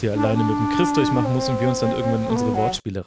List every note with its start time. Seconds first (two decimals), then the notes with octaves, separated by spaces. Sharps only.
0.13 D4
0.24 C4
0.34 D4
1.24 C4
2.29 A3
2.35 B3
2.54 F#3